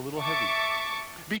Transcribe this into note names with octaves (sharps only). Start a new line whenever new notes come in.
E5 A5 C#6 D6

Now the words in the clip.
little heavy. Be